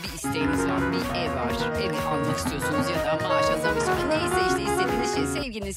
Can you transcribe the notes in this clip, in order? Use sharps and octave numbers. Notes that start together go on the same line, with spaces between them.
C#3 G#4
A#4
F#2
B4
F3 A#4
C#5
F#2 B4
B2 A#4
C#5
C#2 D#5
C#2 C#5
D#5
A#3
C#5
D#3 B4
D#5
A#3
C#5
A#3 C#5
D#3
F2
F2
D#3 B4
C#5
F2
C#5
D#4 D#5
D#5
D#3
D#5
D#4 C#5
A#3
G#3 B4
A#4
D#2
F#4
D#2 F4
D#4
D#2
F4
F4 F#4
C#3
F4 G#4
F#4
B3 G#4
F#4
C#3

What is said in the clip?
bir isteğiniz var, bir ev var. Ev almak istiyorsunuz ya da maaşa zam istiyorsunuz. Neyse işte istediğiniz şey sevgiliniz